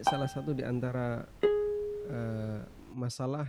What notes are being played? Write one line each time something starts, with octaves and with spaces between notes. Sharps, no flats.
G5
G#4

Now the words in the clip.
salah satu di antara uh, masalah